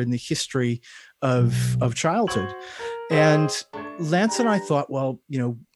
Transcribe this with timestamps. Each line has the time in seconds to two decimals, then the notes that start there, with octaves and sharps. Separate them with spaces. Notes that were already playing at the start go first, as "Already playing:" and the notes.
1.37 B1
2.27 F#4 C5 C#6 G#6 F#7
2.79 A#4
3.11 G#4 C5 C#5 D#5 G5 E6
3.73 A3 D4 A5 C#6 G#6
4.27 G4 B4 D5 A#5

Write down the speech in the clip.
in the history of, of childhood. And Lance and I thought, well, you know,